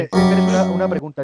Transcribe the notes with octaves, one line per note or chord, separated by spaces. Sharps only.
F#2 F#3 G3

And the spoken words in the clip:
espere, una, una, pregunta.